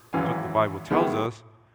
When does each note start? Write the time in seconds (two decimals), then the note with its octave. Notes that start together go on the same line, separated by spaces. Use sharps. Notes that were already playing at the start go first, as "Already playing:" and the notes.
0.13 G#1 F#2 E3 F5 G#5
0.90 D#3 F#3 G#3 B3 E4 G4